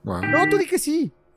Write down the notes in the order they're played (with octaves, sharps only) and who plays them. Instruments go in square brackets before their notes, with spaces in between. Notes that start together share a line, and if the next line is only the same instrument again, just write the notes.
[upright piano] D#3 [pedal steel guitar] G4
[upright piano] D#3